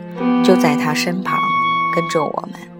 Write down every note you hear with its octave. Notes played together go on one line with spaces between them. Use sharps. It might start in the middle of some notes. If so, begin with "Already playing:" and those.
B3 G4
C#6